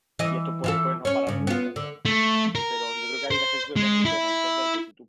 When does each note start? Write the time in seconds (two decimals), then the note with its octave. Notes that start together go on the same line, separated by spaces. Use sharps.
0.19 E3 D#5
0.64 E3 F4 A4
1.05 C#4 C#5
1.27 G2 C#3
1.47 B3 F4
1.76 D3
2.05 A3
2.55 A#4
3.31 C5
3.76 G#3
4.05 E4